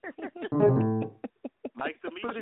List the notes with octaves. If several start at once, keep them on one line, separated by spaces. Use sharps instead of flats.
D3
G#3
C3
A2